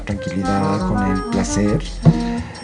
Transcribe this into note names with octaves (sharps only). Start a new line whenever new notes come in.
C5
C4
D#3
F#3
B3
G#4
A#3
D4
G#4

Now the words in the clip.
tranquilidad, con el placer,